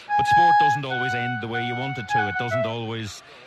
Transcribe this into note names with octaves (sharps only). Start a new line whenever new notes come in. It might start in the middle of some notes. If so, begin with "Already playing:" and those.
G#5
G#5
F#5
F#5
G#5
F#5
F#5
E5